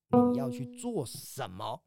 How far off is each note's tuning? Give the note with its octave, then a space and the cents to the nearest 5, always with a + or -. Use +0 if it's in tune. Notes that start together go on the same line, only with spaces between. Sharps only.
B3 -15